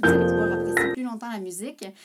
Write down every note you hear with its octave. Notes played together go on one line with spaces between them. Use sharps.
F1 F2 F3 A#3 G6
A#6